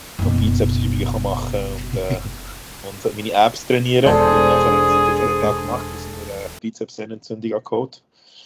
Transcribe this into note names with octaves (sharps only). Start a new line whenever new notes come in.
F#1 B2
E1 D4 G#4 A4 C5